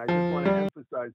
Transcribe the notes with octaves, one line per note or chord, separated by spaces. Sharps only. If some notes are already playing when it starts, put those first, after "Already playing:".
F3
G3